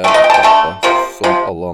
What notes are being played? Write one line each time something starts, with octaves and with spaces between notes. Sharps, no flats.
D3 A3 G5
D#5
G5
A5
G5
D3 A3 A5
C3 F3 A#3
C3 F3